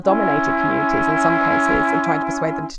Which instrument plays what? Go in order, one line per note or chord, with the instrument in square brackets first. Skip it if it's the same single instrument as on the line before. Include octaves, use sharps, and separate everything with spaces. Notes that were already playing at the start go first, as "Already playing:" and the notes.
[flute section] C#4 E4 G#5 C6